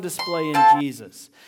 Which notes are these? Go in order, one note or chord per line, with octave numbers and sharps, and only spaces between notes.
C6
C4 F4 A4 A5